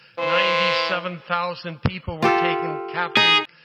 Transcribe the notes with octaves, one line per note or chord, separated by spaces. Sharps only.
E3 C5
F4 G4 A4
D#4 G#4